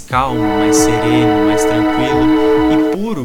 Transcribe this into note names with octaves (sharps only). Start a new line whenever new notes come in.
D#4 A4 F#5 B5